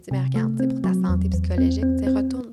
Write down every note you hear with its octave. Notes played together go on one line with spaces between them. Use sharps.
C3
A3
C4
F#3
E2
E2
C4
C4
C4